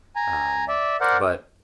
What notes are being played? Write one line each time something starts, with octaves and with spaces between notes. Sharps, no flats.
G#5 A#5
D5 E5
A#4 C5 D5 F#5